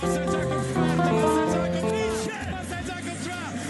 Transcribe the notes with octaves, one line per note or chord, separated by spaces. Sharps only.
F3 G4
G4
C3
G4
E2 F#4
F4
A3
D#4
F3
A3